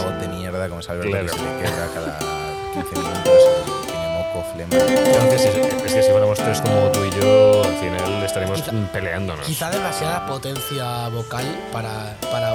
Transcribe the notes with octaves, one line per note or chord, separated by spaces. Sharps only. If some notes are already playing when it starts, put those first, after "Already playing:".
Already playing: A2 E3 G3 A4
A4
E2 C3 E3 G4
G4
G4
G2 E3 G3 A4
A4
C5
A4
G4
D4
E4
G2 G3 C4 D4
C4
D4
C4
D4
C4
D4
C4
D4
C4
D4
C4
D4
C4
E2 D3 G3 A3
C4
D4
D4
C4
E4
D4
G4
A2 E3 G3 E4
G2 G3 G4
A4
A2 G3
E4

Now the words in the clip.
voz de mierda como Alberto Claro. que se le quebra cada 15 minutos y tiene moco, flema y de todo. Todo. es, que si, es que si fuéramos tres como tú y yo, al final estaríamos Quizá- peleándonos. Quizá demasiada potencia vocal para, para